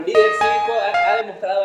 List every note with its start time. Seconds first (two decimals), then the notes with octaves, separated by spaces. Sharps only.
0.15 D#5
0.41 G#5
0.94 F5